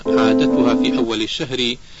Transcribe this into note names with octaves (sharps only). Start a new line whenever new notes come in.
A3 C4
B3 D4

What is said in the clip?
عادتها في أول الشهر